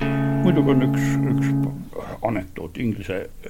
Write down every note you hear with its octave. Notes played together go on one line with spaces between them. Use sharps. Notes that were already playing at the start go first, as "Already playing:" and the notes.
C#3 A3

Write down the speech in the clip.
muidugi on üks, üks anekdoot, inglise,